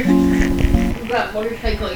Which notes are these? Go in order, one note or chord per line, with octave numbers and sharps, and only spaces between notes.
F#3 A#3 C#4 F4
F#3 A#3